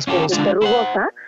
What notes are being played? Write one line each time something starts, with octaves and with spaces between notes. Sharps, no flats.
C#4 F4 G4 A4
G#3 D4 F4
E4 C5 F#5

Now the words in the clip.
es, rugosa.